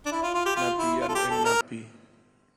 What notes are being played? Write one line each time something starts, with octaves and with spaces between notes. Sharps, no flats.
D4
E4
F4
F4
G4
F4
E4
F4
A4
G4
A4
A#4